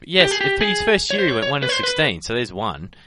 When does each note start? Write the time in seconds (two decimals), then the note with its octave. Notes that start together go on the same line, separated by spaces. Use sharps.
0.21 G4
0.31 G#4
0.41 G4
0.61 G#4
1.10 C#5
1.19 C5
1.28 C#5
1.42 C#5
1.62 B4
1.69 C#5
1.72 C5
1.83 B4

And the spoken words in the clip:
Yes. If his first year he went 1 and 16, so there's one.